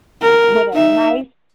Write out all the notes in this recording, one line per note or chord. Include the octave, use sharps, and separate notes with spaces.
A#4
D#4 E5